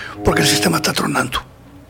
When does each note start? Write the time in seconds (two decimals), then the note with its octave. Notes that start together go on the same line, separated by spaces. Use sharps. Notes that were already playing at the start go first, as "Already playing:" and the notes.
0.09 G#2